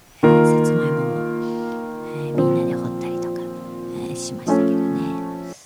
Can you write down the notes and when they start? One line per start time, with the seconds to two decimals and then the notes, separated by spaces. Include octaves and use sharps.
0.23 D#3 A#3 F4 A#4
2.35 A#2 F3 C4
4.46 F3 A3 C#4